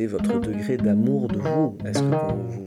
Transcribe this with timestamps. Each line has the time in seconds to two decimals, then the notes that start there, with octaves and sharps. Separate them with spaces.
0.19 G#3
0.29 A#3
0.42 A#3
0.53 G#3
0.79 G#3
1.29 F#3
1.39 C#3
1.45 D#3
1.80 G#2
1.95 C#3
2.12 D#3
2.29 A#2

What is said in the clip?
est votre degré d'amour de vous. Est-ce que quand vous,